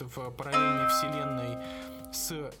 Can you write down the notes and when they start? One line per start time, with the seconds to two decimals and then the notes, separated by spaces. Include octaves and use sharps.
0.52 C4 D#5